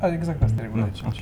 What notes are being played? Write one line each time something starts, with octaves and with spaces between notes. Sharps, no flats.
A2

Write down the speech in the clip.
A, exact asta e regula Nu, de 5.